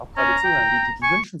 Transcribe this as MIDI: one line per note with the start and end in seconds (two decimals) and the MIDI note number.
0.17 0.36 61
0.17 0.94 82
0.44 0.85 79
1.03 1.15 80
1.03 1.21 85